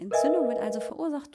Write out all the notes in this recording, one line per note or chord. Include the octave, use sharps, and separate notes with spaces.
A#4 B4 D#5 E5 G#5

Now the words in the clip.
Entzündung wird also verursacht